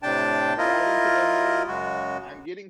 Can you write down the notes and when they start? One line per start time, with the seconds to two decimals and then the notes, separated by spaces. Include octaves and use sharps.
0.03 A2 C3 D4 G5 A5
0.58 E4 F4 A#4 D#5
1.67 F#2 C#3 G#3 F#4